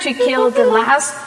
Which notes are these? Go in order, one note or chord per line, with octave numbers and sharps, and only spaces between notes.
B4
A4
C#5
B4
A4